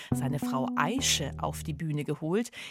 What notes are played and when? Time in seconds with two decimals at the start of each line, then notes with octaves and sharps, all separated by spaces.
0.11 F1 C3 B3
0.42 B3
0.98 D#1 D#2